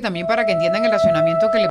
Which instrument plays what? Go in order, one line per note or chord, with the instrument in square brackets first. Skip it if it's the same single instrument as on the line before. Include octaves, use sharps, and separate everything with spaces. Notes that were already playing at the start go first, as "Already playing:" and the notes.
[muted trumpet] E5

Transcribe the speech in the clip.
también para que entiendan el racionamiento que le